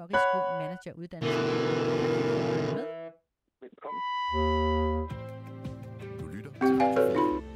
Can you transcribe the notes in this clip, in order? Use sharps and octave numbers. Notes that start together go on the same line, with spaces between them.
C#5 F#5 B5 F#6
B2 D3 E3 A#4
B5
D#2
C4 G4 G5
B4 D5 F5 G#5
F#4 A4 B4 C#5
D#4 F4 B5